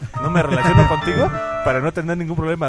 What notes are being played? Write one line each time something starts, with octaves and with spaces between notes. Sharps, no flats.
D#5 A#5
G3 D5 E5 A#5
F2 A3 D4 D5 A6
E5